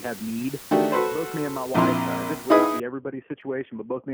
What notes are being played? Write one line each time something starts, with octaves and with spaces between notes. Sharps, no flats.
D#3 A3 D4 F#4 G4
F#4 A4 B4 C5
A#1 F2 A#2 E4 A#5 C6
D#4 E4 G#4 B4 D#5 D#6